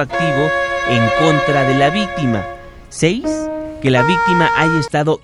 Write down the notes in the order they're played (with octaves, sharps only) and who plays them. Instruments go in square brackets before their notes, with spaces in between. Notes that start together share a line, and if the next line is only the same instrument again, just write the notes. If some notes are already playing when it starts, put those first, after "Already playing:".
[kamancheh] F4 C#5
[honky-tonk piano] D#4
[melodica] A#4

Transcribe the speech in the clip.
activo en contra de la víctima. 6. Que la víctima haya estado